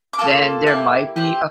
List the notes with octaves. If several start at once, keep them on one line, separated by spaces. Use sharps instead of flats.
D6
A#3 F4 A4 E6
A#3 E4 G4
C4 G4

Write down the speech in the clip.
then there might be a